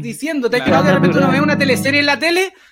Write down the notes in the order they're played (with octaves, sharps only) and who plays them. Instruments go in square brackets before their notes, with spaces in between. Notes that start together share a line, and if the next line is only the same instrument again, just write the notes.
[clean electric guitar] G#2 F#3 [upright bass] D#3